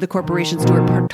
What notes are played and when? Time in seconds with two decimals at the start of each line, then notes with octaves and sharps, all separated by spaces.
0.19 D#3
0.57 B2 D#3 F3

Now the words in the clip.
the corporation, Stewart